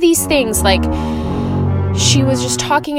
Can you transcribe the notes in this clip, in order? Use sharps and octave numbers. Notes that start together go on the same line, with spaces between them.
F#2
D#2
F#1
G3
B2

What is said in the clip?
these things like, she was just talking